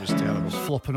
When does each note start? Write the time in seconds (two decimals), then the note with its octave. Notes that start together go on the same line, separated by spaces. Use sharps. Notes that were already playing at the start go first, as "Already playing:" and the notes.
0.09 E3 G#3 C#4 E4
0.53 F#3 B3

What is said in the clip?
was terrible. Flopping